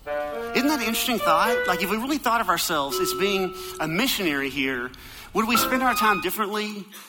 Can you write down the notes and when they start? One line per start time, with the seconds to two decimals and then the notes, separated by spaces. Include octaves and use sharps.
0.06 D3
0.32 A#3
1.19 D5
1.45 B4
2.90 F#4 E6 F#7
5.55 C4 E6
5.89 D#6